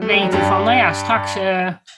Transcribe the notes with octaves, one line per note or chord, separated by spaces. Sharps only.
A3
G3
F#3
G2 G3